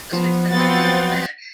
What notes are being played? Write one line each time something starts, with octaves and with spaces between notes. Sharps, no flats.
F3 B3
F#3 B3 C4 F4 F#5 A6